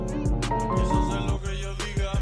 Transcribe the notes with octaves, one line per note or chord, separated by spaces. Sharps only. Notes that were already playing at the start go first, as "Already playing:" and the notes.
Already playing: A#2 F#3 A3
D4
A#2
A3 A#5
F#3 C6
D4 A#5
A#2